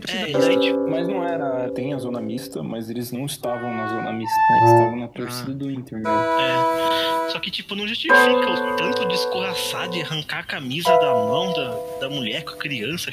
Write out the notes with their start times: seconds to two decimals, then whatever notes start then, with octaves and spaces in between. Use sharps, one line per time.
0.34 C#4 D4 G4 B4 C5 D5
3.44 F#4
4.24 A5
4.57 A#2
6.05 E4 B4
8.09 B3 A4 C5 C#5
10.85 B4 E5 F5 B5